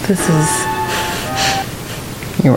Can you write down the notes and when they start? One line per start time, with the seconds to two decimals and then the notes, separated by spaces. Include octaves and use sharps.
0.18 D3 E3 G#3 F#4 A5
0.85 F4
1.25 C4 D#5 G5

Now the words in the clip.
"This is You